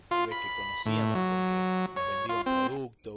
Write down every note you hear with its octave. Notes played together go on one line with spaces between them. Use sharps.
F4
B5
A2
F#3
C#5
F4
C4